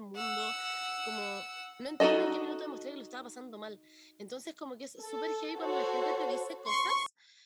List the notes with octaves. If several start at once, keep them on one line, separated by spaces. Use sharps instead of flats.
F#5 E6
D#4 F#4 G#4 A4 D#5
A4
F#4 A4 C5 C#5
C6 C#6